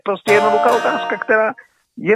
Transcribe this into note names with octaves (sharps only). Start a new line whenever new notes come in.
A3 D4 F4
F#3 A#3 D#4